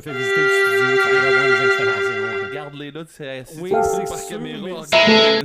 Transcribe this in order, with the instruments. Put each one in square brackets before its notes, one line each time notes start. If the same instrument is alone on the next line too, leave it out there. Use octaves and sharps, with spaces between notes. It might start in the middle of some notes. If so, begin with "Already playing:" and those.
[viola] G4 F5
[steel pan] G4 A4 F5
[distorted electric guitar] G#3 [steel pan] E5 A#5 B5
[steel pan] A3 A4 B4